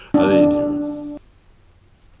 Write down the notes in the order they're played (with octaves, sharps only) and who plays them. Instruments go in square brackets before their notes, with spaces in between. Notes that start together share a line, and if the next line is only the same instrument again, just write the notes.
[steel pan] D4